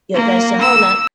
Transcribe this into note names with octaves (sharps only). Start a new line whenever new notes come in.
A#3
E6